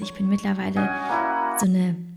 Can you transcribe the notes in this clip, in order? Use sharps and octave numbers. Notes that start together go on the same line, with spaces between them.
C#5
C#4 F#4 D#5 G#5
A#3 E4 F#4